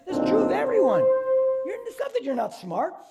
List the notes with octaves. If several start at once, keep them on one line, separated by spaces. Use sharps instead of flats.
B1 A#2 D3 C4 D4 D#4
C5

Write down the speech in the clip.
That's true of everyone. You're, it's not that you're not smart.